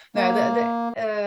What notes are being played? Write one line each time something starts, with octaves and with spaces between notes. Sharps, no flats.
A#3